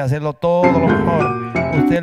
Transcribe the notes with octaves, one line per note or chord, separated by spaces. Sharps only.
F1 F#2 C4 A5 C7
D#2 G#2 A3 C4 F4 G6
A#2 F#4 D6 D#7
F1 E5 C#7
C4 D4 F#4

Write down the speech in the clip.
hacerlo todo lo mejor. Usted